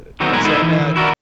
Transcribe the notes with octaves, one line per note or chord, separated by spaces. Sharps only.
D3 D#3 F#3 B3 C4 D#4
B1 A#2 G#3 A#4 B4 G#5
D#4 E4 A4 C5
E3
D#3
E4 F#4 A#4 D5